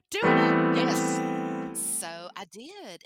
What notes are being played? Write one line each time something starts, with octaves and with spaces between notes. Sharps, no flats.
E3 G3 A3 B3 C4